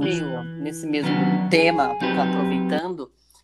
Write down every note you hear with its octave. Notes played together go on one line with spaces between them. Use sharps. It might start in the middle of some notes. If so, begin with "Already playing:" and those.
E3
D#3 F#3 B3 C#4 D4
G#4
F#3 C4 D#4 G4 B4